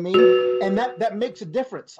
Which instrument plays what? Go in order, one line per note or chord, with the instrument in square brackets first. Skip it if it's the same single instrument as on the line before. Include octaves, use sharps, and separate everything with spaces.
[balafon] F#4 B4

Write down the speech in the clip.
mean? And that that makes a difference.